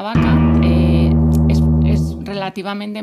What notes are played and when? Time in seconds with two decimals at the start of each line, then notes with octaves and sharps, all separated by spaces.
0.15 D#2 E3